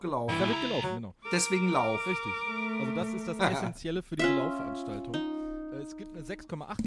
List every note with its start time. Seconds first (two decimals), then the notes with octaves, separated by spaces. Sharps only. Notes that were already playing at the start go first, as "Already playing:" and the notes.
0.29 G2 E3 E4
0.42 F#4 G#4
0.53 C#2 A#5
0.84 F#3
1.24 A#4 D6
2.48 A3
4.19 C#4 F4 E5
5.14 D#4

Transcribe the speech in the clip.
gelaufen. da wird gelaufen, genau. Deswegen Lauf. Richtig. Also das ist das Essentielle für diese Laufveranstaltung. Äh, Es gibt eine 6,8